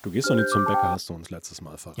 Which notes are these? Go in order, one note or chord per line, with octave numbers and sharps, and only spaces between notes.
D4 G4 C5 F6
G6
D6
A5
G5